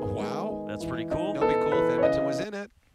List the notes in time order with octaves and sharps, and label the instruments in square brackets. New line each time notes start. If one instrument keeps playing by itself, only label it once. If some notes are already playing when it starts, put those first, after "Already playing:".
Already playing: [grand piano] D#3 B3 G#4
G#3
D#4
E3
D#4
B3 A4
E3 B4
C#5
C#3 D#5